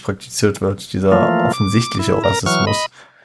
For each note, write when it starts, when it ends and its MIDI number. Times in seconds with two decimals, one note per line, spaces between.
1.12 1.52 52
1.12 1.52 53
1.12 1.52 57
1.12 1.52 58
1.12 1.52 65
1.53 1.98 86
1.99 2.23 64
2.24 2.39 70
2.24 2.39 82
2.46 2.65 52
2.46 2.65 54
2.46 2.65 85
2.46 2.65 89
2.67 2.86 75
2.67 2.86 83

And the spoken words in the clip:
praktiziert wird, dieser offensichtliche Rassismus